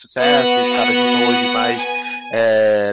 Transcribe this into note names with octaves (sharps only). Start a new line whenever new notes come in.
B3 F#4 F#5
F#5
G#5